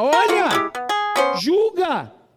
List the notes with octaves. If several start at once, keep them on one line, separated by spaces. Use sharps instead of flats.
A#4
A#3 F4 F#4
G#3 E4 G4
B3
G#4
B3 C#4 C5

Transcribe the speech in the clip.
Olha, Julga.